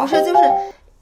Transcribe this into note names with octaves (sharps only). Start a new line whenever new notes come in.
G4 C5 D#5 G5
F5 G#5
G5